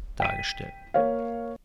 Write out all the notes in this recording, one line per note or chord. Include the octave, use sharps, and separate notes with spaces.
G5 B6 D#7
A#3 C#5 F5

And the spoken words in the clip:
dargestellt.